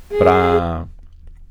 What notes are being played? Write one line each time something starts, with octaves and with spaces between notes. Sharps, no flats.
G#4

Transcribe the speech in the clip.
para